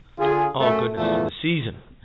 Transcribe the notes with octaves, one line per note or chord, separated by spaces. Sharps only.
D3 F4 G#4
F#2 A3
E2 A#2 F3 A3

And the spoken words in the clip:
Oh goodness, to the season.